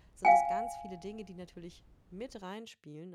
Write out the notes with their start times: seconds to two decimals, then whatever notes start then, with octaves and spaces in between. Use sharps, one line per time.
0.25 F5 G5 G#5